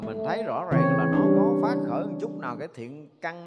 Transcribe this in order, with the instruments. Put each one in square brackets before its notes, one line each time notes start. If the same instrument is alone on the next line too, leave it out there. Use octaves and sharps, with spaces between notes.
[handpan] A3
C#3 E3 C4 C#5
G3 C#4 D4